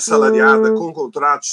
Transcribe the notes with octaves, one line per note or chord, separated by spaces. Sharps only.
A3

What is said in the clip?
salariada com contratos,